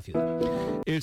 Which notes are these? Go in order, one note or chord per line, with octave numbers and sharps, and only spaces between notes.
E3 B3 E4
B3 E4
G3
A3 D4